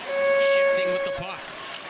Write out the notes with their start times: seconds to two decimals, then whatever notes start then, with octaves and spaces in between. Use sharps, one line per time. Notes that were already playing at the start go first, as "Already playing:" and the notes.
0.11 C#5